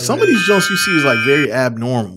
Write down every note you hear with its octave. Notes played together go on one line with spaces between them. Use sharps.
G6 D#7 G7
D#6 F6 A6 C#7 D#7 F#7
F6 C#7 G7
F6 D7
D7 D#7
C#7 F#7